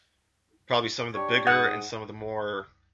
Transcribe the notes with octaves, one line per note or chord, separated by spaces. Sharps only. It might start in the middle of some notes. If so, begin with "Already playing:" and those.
D4 G4 C#5
G#2 F#5 D#6